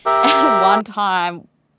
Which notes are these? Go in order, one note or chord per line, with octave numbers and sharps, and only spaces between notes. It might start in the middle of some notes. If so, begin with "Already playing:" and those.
G4 A#4 E5